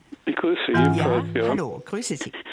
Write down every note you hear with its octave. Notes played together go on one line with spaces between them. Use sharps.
G#2 E3 F4 F#5 G#5 F6